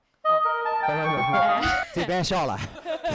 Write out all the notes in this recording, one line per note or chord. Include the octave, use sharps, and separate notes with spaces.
D#5
A#4
A5
G5
C#6
C#6
F5
D#6
F#5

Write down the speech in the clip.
哦，分分钟。哎，这边笑了，